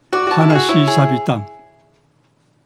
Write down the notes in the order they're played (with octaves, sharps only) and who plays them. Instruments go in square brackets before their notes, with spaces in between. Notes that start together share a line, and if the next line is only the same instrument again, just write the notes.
[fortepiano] F#4 [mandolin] D5
[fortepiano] F#4 [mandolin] A5
[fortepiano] E4
[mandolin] G#4
[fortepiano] F#4
[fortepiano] E4 [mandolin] C#5
[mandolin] G#4